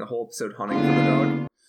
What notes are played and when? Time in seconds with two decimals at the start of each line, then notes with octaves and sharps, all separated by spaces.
0.70 F#1 D3 B3 F4